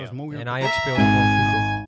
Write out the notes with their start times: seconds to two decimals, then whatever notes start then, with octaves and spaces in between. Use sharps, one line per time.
0.61 E5 A#5
0.98 G#1 G#5